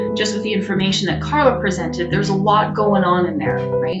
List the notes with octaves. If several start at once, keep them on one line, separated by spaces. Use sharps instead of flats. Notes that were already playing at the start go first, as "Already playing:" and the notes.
Already playing: G#2 F3 G#4 A4 B4
A3
G#2
D#3
D#2
F#3 C5
B3
D#3
G2
G#3 C5
C#5
C5
G2
C3 B4
B4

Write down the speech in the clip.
just with the information that Carla presented, there's a lot going on in there, right?